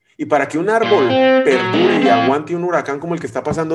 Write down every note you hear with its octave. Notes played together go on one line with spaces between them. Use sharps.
A#2 F4
C4
F#3
G#3 B3
C4 F5